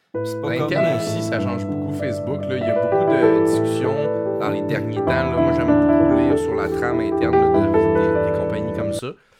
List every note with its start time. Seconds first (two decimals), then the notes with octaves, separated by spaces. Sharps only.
0.14 A2 B4
0.45 E3
0.75 E3 E5
0.92 E5
1.07 A2
1.38 G2
1.69 D3
1.99 D3 D5
2.30 G2
2.40 D5
2.61 A2 E5
2.68 D5
2.76 B4
2.92 E3 G4
3.07 E4
3.22 E3 A4
3.53 A2
3.84 A2 A4
3.96 D5
4.04 B4
4.14 E3
4.26 G4
4.46 E3 D4
4.77 A2
4.96 G4
5.07 E2 E4
5.37 D3 E4
5.68 D3 D4
5.89 E4
6.00 E2
6.10 G4
6.30 E2 A4
6.51 G4
6.61 E3 A4
6.72 G4
6.91 E3 E4
7.12 G4
7.23 E2
7.33 G4
7.54 G2 E4
7.74 A4
7.84 E3
7.95 B4
8.15 E3 D5
8.46 G2
8.77 A2 D5